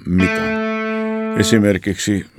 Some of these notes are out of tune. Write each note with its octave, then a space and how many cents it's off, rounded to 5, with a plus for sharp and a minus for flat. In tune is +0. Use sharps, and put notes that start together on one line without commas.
A3 +0